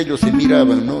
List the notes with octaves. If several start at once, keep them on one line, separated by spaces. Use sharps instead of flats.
A3
C#4
C4